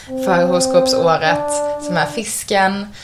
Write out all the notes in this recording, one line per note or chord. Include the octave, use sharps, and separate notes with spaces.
C4
D4
D4